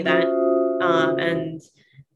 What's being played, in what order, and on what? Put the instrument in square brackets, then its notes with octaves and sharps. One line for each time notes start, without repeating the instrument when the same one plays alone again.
[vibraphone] C#4 F4 F#4 C5 E5 D#6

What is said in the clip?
Mhm. then. Um, and